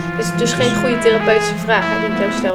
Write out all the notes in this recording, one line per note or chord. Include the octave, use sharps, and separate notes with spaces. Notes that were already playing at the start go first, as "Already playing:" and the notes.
Already playing: E3 F3 F4
E3 G#3
E4
G#4
F3 A3
E4
G#3 B3 E4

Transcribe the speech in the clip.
Dit is dus geen goede therapeutische vraag hè, die ik jou stel.